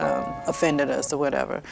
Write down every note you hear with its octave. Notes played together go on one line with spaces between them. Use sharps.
C#5 F5 A5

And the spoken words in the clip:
um, offended us or whatever.